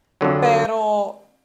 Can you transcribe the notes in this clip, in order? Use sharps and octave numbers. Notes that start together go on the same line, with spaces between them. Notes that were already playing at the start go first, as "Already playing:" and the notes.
F2 D3 F#3